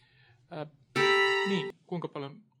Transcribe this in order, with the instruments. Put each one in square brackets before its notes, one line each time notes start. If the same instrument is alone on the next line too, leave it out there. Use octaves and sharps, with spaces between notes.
[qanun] G4 A4 [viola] A#5 B5